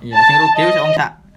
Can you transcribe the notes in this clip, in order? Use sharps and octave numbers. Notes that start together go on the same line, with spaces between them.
A5
D#5